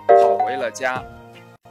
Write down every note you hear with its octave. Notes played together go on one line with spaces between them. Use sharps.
G4 A#4 D5 F5
F#5